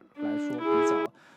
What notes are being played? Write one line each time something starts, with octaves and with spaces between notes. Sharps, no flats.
D4
E4 G#4